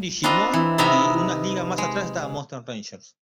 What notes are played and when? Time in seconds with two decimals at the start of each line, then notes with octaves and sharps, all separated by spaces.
0.23 C4 D4 F4 B4 D#5 A#5
0.53 E3
0.78 C3 B3 D#4 E5 A#5 B5
1.78 G#3